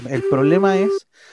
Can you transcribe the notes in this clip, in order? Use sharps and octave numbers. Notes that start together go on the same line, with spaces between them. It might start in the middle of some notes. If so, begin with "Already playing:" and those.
F4
G4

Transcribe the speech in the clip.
El problema es